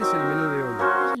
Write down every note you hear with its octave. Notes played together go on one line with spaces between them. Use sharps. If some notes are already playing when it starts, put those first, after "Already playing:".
Already playing: F#3 C4 D#4 A#4
A#3 C#4 F#4 C5